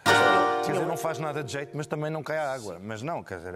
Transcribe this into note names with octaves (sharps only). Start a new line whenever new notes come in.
F4 G4 A#4 D5 F#5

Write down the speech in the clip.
Mas tinha, uh, quer dizer, não faz nada de jeito, mas também não cai a água. Mas não, quer dizer.